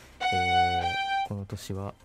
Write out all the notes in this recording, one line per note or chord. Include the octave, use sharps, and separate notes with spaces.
F#5
G5